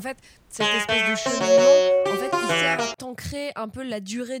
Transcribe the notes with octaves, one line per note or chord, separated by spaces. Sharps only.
G#3
A3
C4
F#3
F#3
G4
F4
E3
A#3